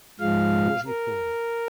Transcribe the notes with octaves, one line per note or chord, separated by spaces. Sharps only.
G#2 F3 G#3 F5
A#4